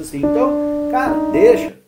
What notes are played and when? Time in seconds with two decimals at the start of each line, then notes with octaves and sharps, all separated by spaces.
0.23 D4
1.07 D#4
1.34 E4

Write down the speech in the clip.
assim. Então, cara, deixa,